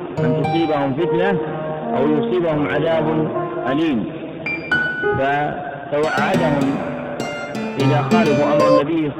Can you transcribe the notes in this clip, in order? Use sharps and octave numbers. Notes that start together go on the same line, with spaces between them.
D#3
G5
A#4
D#3
A#3
F#2
A#2
F4
D7
F#6
G#4
F#5
G#3
E2
E2
F5
A3
C3
A3
D4
C5